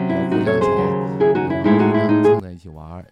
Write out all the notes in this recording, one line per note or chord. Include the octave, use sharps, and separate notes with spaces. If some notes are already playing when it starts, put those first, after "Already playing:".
Already playing: C3 F#3 C#4
E4
D#4 F#4
A4 C#5
G#4 C5
D#2 C#3 F#3
E4 G#4
D#4 F#4
E4
A2 G#3 D#4 E4
D#4 F#4
E4
D#4
G#4